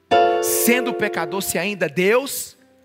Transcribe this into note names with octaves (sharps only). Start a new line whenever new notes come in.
F4 A4 B4 C#5 F5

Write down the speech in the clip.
sendo pecador, se ainda Deus